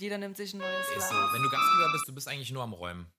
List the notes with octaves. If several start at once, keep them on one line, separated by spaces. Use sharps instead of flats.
C#5
D#6
D6 E6